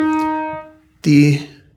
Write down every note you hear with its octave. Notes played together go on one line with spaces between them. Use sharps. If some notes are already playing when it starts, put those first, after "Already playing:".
Already playing: D#4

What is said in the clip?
die